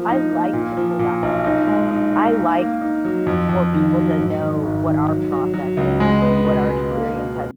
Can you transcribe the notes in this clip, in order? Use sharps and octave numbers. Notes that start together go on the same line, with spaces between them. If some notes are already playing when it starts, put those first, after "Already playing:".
Already playing: F3 A#3
D#4
A#3
A#2
F3
A#2
B1
D#4
G#3
D#4
D#4
A#3
A#3
D#4
F#3
F2
F2
D#3
F#3
G#2
D#3
G#1
D#3
F#3
F#3
F#3
C#2
G#3
B3
B2
G#3
A#3
B2
B2